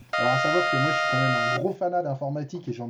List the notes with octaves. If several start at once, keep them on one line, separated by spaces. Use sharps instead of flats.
D#5 F5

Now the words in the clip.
Alors à savoir que moi je suis quand même un gros fanat d'informatique et j'en